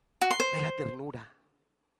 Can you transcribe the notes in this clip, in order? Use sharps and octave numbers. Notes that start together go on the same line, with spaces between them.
F#4
C6
C5